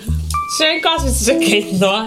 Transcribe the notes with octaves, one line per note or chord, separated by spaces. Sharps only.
D#2
D6
C#7
C2
E4